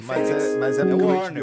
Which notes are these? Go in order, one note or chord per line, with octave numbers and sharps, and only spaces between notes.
C4 D#4 G#4 A#4
F#3 C#4 F#4